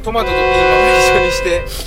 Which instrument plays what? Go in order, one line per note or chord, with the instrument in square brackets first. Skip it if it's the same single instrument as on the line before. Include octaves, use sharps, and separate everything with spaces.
[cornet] F#4 [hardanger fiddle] B4 C5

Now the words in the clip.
トマトとピーマンは一緒にして